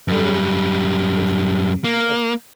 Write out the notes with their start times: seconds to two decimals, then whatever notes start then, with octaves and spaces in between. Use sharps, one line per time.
0.08 F#2 G3
1.84 A#3